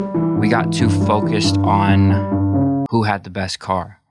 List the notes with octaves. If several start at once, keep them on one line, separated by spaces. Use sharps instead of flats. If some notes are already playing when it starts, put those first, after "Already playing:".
Already playing: G3
E3
G#2
E3
G2
G3
E3
G2
E3
G2
G3
G2
C#3